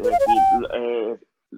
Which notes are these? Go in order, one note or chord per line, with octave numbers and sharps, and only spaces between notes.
B4
F5
C#5
G#5
G5